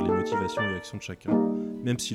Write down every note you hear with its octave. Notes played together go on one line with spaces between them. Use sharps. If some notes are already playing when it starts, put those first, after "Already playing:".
Already playing: A#3 D#4 G4
A4
A#4
D5
G3 A#3 D#4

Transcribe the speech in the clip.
les motivations et actions de chacun, même si